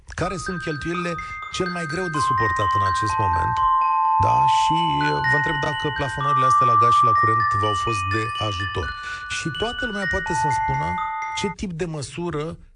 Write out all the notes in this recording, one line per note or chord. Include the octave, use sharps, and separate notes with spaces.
D#6
G6
G6
D#6
C7
D#6
G6
G6
C6
A#6
C6
G6
A5
G6
C6
A5
A5
A5
F#7
F#7
F#6
A#6
F#7
F#7
G6
D6
D6
D6
D6
A#6
A6
F#7
D#7
A6
F#7
A6
F#6
F#6
F#6
F#7
F#6
A#6
A5
C7
C7
D#6
C7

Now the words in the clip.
Care sunt cheltuielile cel mai greu de suportat în acest moment? Da, și uh, vă întreb dacă plafonările astea la gaz și la curent v-au fost de ajutor. Și toată lumea poate să-mi spună ce tip de măsură